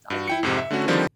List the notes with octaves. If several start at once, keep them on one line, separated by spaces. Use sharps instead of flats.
G2 F#4
E4 G5 C#7
F2 G#2 C3
E5
D3 A3 C#4 F#4
D3 D#3 F3 G3 C4